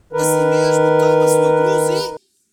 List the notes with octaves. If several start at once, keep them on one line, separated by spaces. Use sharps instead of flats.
D#3 A#4 B4